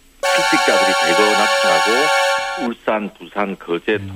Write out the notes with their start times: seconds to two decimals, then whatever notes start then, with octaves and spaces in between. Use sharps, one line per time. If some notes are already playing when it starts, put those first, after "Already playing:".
0.23 C#5 F#5 G5 A5 F6 C#7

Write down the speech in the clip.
실직자들이 대거 나타나고 울산, 부산, 거제, 음.